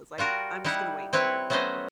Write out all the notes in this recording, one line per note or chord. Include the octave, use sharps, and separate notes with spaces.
G3 F4 F#4 A#4
G3 D#4 E4 F#5
C4 E4 B4 C#5
F#3 A3 B3 C#4 C5 D#5